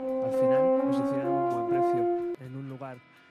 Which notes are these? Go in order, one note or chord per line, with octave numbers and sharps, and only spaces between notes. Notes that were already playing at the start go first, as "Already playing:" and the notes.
Already playing: C4
C4
C#4
F4
F4